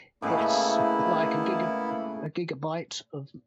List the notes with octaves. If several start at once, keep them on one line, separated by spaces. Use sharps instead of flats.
A2 C#3 G#3 A#3 B3 E4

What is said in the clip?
it's like a giga a gigabyte of